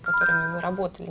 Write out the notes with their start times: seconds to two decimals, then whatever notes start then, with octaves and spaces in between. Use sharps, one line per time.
0.06 F6
0.14 B5
0.21 G6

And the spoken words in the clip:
которыми вы работали